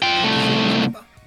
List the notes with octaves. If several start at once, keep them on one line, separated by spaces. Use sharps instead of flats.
F4 G5
C2 A3